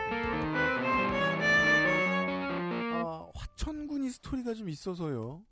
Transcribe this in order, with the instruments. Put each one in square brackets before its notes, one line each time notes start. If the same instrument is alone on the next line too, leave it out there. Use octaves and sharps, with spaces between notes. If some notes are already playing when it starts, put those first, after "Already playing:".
Already playing: [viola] A4
[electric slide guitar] A#3
D#3
[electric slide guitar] C4 [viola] B4
[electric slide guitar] B2
[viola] C5
[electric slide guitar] G3
[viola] C#5
[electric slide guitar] E2
[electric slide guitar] A3 [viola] D5
[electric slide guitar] D#3
[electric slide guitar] F#3 [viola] C#5
[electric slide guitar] F#2
C#4
F3
A#3